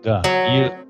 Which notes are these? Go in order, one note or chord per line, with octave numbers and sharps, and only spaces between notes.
F#3